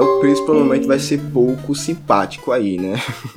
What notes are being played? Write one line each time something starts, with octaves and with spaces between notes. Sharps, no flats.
G4 C#5 C6
A#3 C#4
D3